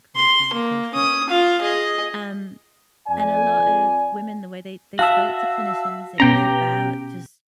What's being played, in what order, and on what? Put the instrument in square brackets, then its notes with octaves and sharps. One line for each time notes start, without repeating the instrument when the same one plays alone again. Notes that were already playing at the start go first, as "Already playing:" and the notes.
[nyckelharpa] C6
A#3
C#4 D#6
F4 F5
G#4 D#5
[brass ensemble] F2 D5 G#5
[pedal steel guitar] F#4 E5 [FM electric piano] F5 A5 E6
[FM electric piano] B2 B3 C#4 [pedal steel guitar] G4 G5 A#5